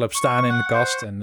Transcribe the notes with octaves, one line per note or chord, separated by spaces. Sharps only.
C#6
F#5
C5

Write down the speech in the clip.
heb staan in de kast en